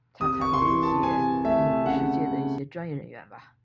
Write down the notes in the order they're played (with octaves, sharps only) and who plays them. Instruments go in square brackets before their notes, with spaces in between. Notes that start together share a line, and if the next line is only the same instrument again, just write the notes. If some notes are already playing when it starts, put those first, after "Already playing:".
[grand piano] C3 D#6
C#6
C6
E3 C#6
A5
C3 G#5
A3 E5
C#3 F#5
C#3